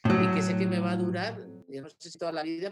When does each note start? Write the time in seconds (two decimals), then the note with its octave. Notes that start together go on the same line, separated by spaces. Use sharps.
0.05 A2 F#3